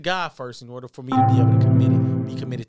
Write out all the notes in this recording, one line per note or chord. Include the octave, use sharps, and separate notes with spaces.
A2 C3 E3 C4